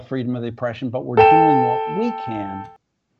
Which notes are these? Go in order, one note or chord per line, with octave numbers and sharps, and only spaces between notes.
A4 G5 E7